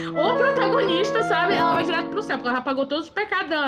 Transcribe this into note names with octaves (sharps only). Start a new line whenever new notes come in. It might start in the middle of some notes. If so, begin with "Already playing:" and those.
Already playing: E3
E5
A#3
E4
C#5
E3 C5
A#4
A#3 E4 C5
C#5
E3 F5
A#3 C#4 E4 F5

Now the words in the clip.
O protagonista, sabe, ela vai direto pro céu, porque ela pagou todos os pecados dela